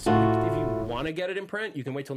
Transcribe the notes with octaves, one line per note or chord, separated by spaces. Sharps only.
A2 F4 F#4